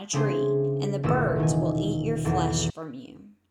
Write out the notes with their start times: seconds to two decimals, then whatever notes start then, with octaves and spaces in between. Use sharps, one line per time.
0.13 C#3 A3 C4 D4 G#4 C5
1.03 D#1 A1 B2 E6
1.40 D#3 G#5
2.25 B1 E2 A4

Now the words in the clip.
a tree, and the birds will eat your flesh from you.